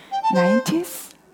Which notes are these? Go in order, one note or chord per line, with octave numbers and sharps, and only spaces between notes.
G5
A5
C5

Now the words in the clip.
90s,